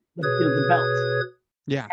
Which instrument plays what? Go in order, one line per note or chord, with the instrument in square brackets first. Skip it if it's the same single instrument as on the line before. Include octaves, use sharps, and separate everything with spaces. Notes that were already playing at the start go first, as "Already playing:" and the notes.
[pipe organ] B2 G#4 B4 C#5 D#6 G#6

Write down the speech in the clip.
the you know the belt. yeah.